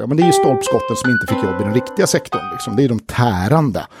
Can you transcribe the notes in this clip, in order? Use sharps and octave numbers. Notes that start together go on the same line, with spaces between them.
G4
C5
F#6
C4 D4 B4
F#5 G5 D#6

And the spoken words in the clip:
Ja men det är ju stolpskotten som inte fick jobb i den riktiga sektorn, liksom. det är de tärande.